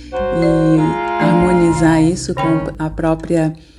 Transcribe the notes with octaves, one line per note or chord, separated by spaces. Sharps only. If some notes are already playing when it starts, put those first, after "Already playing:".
F#3 F#4 C5
D5
G#3 F4 F5 A#5
A3 D4 D5
D3 D#3 C#4 G5 B5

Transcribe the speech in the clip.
e harmonizar isso com a própria